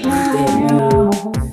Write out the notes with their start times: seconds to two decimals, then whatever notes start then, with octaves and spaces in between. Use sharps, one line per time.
0.02 C4
0.09 C#4
0.30 C4
0.35 C#4
0.60 D4